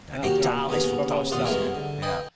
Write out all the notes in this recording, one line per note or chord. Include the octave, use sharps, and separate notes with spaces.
D#2 F#4 G4 A#5
D#2 B3 C#4 G#4 A#5
D#2 F4 D5 F#5 C6 D#6
C2 G#3 B3 E4 A#4 C#5
D3
B4 D#5 G5 G#5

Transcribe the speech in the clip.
Ja, die trouwens, taal is fantastisch, hè? Ja.